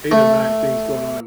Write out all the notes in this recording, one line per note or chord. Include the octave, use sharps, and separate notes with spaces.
A3